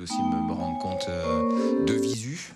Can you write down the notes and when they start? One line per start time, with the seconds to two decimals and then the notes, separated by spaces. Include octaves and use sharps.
0.10 A3 B3 D#4 G5
0.58 C#5 G#5
0.90 C5 C#5
1.23 A#3 A#4 C5 D5 C#6
1.55 B3 C#4 G4 A4